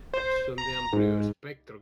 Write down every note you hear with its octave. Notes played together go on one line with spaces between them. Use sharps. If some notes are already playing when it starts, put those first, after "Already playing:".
C5
A#5
G#2